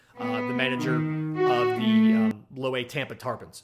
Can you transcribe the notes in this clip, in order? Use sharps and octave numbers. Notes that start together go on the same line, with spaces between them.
B3
D#3
F#4
A3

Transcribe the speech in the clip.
Uh, the manager of the um, low A Tampa Tarpons.